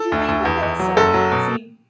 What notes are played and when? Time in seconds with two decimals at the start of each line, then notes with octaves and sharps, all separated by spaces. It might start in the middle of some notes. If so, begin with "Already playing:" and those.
Already playing: A4
0.12 D2
0.29 D2
0.45 E2
0.63 E2
0.79 F#3
0.97 F#1 A4
1.14 F#3
1.32 B2